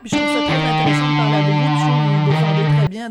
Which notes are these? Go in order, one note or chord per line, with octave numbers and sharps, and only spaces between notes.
D4
D#3
D3
D#3
D3